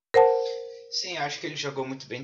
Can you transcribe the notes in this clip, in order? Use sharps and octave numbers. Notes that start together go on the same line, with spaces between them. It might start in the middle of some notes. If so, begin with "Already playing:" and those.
A#4 C5 F#5 A5